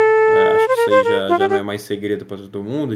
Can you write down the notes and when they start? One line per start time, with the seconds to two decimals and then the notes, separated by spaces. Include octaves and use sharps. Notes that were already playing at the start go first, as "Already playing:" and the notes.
Already playing: A4
0.68 C5
0.76 A#4
0.90 C5
1.04 A#4
1.28 F4
1.39 G4
1.49 G4